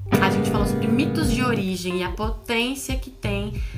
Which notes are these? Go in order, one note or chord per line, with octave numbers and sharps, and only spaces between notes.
A2 C#3 G3 G#3 A#3 B3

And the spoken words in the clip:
a gente falou sobre mitos de origem e a potência que tem